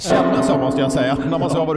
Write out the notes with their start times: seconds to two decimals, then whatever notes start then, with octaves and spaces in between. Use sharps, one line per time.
0.10 C#3 F3 C4 D4 A4 E5